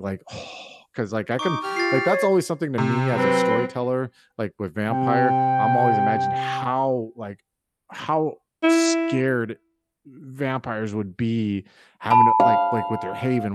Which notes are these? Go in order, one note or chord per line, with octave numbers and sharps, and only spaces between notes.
D#4 C#6 D6
G4 F6
F4 A6 C7
C#5
C3
F#3 C4 B4
C3 G5
E4
A5 B5
F5